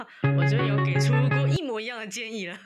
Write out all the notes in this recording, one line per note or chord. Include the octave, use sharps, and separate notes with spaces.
C#3 G#4
G#4
C#3 F#4
F#4
C#3 G#4
A4
C#3 G#4